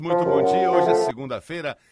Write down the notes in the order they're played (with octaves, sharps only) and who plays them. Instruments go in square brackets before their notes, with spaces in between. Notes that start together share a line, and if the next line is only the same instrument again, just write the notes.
[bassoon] F3
[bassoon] F#2 [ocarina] G4
[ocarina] F#5
[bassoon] F3
[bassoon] A3 [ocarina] F4